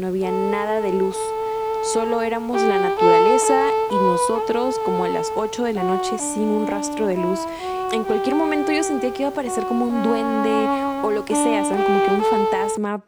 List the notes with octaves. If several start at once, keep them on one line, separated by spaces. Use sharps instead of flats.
A4
A4
A4
G4
A4
A4
B4
A4
F#4
D4
E4
F#4
G4
F#4
C#4
D4
G4
A4